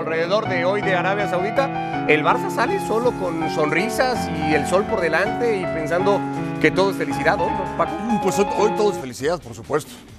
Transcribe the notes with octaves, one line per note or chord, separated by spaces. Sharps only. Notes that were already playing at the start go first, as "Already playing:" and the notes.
Already playing: C#3 A3 C#4
E3
C3 F#5
E3 F#5
E3 F#5
F5
E3 F#5
G5
C#3 F#5
F3 A5
F3 G#5
C#3
F#3 G5
A3 F#5
F2 G5
G5
A3 F#5
F#3 E5
C#3 F#5
C#3 E5
C#3 G#5
E3
C#3
D2 G#5
A5
G#3 G#5
G#3 G5
G#5
C#4
G#5
A5
F3 G#5